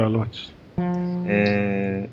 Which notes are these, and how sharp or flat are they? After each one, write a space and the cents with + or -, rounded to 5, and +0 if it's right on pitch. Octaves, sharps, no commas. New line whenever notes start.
F3 +30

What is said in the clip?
heller faktiskt. Eh,